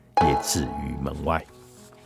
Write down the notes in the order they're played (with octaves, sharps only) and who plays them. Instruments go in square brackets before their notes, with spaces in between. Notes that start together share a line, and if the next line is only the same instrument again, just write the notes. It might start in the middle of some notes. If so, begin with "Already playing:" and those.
[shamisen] A3 G#5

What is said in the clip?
也置于门外。